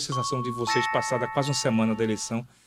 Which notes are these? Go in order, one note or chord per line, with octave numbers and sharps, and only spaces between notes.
C#6
A5 E6 A6 A#6 C#7 E7
F7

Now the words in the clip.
sensação de vocês, passada quase uma semana da eleição,